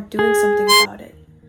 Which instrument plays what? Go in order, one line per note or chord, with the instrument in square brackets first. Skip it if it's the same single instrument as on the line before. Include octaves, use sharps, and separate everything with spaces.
[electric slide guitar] G#4
[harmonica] C6